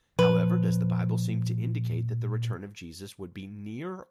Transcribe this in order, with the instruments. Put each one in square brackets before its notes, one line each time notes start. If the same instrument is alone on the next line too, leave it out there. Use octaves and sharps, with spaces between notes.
[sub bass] A#2 [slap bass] F3 [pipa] B4